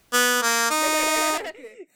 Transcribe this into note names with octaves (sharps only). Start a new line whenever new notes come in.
B3
A#3
D#4